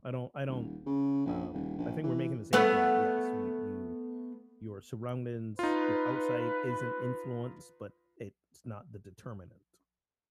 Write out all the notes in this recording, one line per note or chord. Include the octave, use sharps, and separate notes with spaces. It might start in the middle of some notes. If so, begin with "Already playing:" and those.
D#1
C#3
A#1
D#1
A#1
E3
A3 B3 B4
D#4 F4 B4